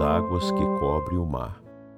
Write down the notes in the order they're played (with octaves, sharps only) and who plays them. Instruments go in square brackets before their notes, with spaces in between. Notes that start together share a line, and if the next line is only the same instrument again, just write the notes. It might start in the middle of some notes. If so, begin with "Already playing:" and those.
Already playing: [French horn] A3 [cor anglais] C5
[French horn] G3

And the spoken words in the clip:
águas que cobrem o mar.